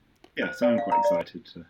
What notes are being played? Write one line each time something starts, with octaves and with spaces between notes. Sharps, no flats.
C5
D5
F5
A#5
D5